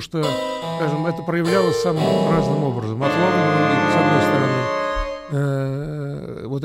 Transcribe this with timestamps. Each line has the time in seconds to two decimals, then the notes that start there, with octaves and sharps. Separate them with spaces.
0.23 C4 D#4 B4 C5
0.62 E3
1.45 F4 A4 A#4 D5 G5
1.96 C3 D#3 E3 F#3 G3 A3
3.02 G#2 D3 F3 D4 C#5 D#5 C6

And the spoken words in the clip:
что, скажем, это проявлялось самым разным образом. Отлавливали, с одной стороны, вот